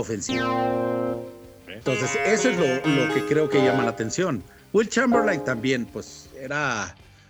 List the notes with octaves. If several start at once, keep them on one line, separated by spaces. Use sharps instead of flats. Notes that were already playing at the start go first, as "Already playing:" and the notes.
A#2 C4
G#3
C#3
F#3
F3
D#3
G#4
G2
D4 G#4 C5 F5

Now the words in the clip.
ofensiva. Entonces, eso es lo, lo, que creo que llama la atención. Will Chamberlain también, pues era